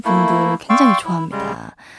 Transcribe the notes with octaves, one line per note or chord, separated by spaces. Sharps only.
A3 A#3 E4
D5 F5 G5 C6 C#6 E6
E4
C#3 G3 G#3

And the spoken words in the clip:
분들 굉장히 좋아합니다.